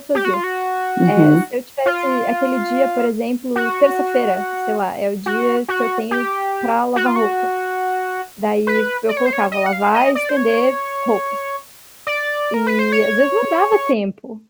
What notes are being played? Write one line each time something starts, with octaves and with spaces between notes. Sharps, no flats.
G4
F#4
F4
F#4
F4
F#4
F#4
F#4
G4
F#4
F4
F#4
B4
D5
C#5
C5
C#5
D#5
F#5
F5
D#5
D5
C5
C#5
D5
A#4
B4
C5
C#5